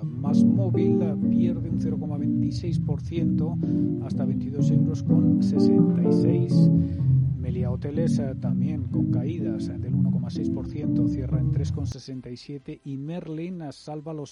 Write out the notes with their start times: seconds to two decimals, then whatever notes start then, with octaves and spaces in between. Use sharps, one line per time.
0.02 D#3
0.26 G3 A#3 C#4
0.50 A#2
0.74 G3 A#3 D#4 G4
0.98 G3
1.22 A#3 C#4
1.46 C2
1.70 B2 G3 C4
1.94 F3
2.19 A#3 D4
2.43 D2
2.67 C#3 E3
2.91 E2
3.15 C#3 F#3 B3 D#4
3.39 E3
3.63 G3 B3 D4 F4
3.87 D#3
4.11 G3 B3
4.35 D#2
4.59 D3 F3 A#3 C#4
4.83 G#2
5.07 E3 G3 B3 D4
5.31 G3
5.55 A#3 D4 G4
5.79 F3
6.03 A3 D4 F4 A4
6.27 C3
6.51 E3 G#3 C#4 E4
6.75 F2
6.99 C3 D#3
7.23 E2
7.47 C#3 F3 G#3
7.71 D#2
7.95 D3 G3 A#3 C#4
8.20 C#2
8.43 C#3 F#3 B3
8.67 F#2
8.91 D3 G3 B3 D#4
9.15 F3
9.39 A3 C#4 E4
9.63 F2
9.87 C3 D#3 F#3
10.12 F3
10.35 A3 C4 E4
10.59 C#2
10.83 C#3 F3 A3 D4
11.08 D2
11.31 C3 D#3
11.55 F2